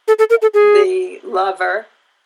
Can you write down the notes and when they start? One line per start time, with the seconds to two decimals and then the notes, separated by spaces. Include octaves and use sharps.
0.08 A4
0.19 A4
0.30 A#4
0.42 A4
0.54 G#4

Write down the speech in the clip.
the lover,